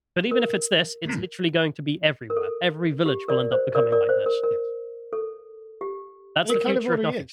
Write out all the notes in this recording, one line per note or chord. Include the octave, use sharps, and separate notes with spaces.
A#4
A#4
A4
G4
A#4 D5
C5
A#4 D5
A#4 D5
C5
A#4
A#4
A4
G4
A#4